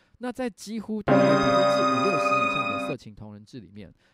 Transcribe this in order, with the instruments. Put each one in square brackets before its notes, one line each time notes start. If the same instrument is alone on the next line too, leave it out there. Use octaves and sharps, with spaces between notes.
[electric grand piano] C#3 [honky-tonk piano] G3 C4 [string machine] D#6